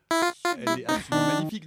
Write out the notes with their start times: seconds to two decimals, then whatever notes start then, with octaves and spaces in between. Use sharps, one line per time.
0.11 E4
0.22 F4
0.45 F4
0.67 E4
0.89 D#4
1.12 D#3 D4